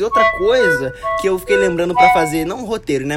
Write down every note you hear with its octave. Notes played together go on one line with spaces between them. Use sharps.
E5 C#6
B4
E5 C#6
B4
F#5 B5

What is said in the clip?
E outra coisa que eu fiquei lembrando para fazer, não um roteiro, né?